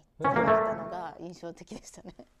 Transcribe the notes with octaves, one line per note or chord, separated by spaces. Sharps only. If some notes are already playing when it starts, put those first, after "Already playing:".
C#4
A#3
A3